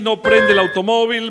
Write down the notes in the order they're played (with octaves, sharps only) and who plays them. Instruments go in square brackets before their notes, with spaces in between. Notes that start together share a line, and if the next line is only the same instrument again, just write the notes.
[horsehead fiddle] C5 [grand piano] G6
[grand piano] G#6
A6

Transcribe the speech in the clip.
no prende el automóvil,